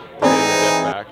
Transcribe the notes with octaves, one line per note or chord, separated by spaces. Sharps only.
E3 C4 D#4 G#4 D5